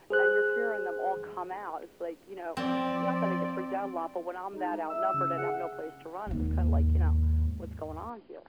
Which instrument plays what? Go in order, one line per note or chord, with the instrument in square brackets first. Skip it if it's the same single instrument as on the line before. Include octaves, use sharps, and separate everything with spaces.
[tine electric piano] G#4 C5 F#6
[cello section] F3 D5 [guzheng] C4
[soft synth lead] G#3 [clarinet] D#4
[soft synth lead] E5 [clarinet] E6
[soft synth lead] C#3
[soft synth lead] G#4 [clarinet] F#5
[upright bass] D#2 G#2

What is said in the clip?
and you're hearing them all come out. It's like you know, not that I get freaked out a lot, but when I'm that outnumbered and have no place to run, it was kind of like you know, what's going on here?